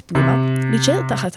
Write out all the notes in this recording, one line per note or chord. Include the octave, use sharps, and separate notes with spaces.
C3